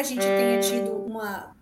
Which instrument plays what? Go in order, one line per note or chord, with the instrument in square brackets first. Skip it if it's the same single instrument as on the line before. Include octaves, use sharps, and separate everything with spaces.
[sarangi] G3